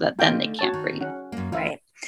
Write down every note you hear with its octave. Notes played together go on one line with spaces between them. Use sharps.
D3 A3 D#4 F4 G5
F#4 C#5 A5
D#3
C#4 F#5
F#2 A#3
D2 E3 C#4 F4 E5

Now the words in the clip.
that then they can't breathe. Right.